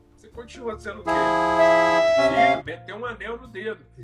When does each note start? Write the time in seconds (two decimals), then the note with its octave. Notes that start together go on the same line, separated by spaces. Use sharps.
1.06 F3 E4 G#4
1.58 E5
2.18 C3 C#4
2.36 F5